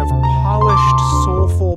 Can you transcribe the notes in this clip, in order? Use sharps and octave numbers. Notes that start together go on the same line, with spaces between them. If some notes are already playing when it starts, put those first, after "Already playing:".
Already playing: D2 A5
C3
A#5
C3
C3 C6
D6
C6
C3
D2
F2